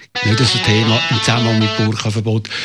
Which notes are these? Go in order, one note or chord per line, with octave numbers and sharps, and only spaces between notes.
B3
A3
E3
F#3
E3
D3
E3
A3
A3
A3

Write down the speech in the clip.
nicht so ein Thema im Zusammenhang mit Burka-Verbot,